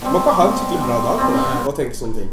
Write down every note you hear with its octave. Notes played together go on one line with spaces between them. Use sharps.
B2 G3 C4
B2 G3 C4
B2 G3 C4
B2 G3 C4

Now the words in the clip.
Man kan ha en skikkelig bra dag for det, Mm. og tenke sånne ting.